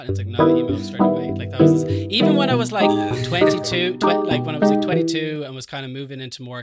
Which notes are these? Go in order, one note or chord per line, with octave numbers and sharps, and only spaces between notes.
G2
D#3 G3 B3 E4
G2
D#3 G3 B3 E4
G2
D#3 G3 B3 E4
G2
D#3 G3 B3 E4
B2
G#3 D#4 G4
B2
G#3 D#4 G4
B2
G#3 D#4 G4
B2
G#3 D#4 G4
E3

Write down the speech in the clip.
And it's like no, emo straight away. Like that was this. Even when I was like yeah. 22, tw- like when I was like 22 and was kind of moving into more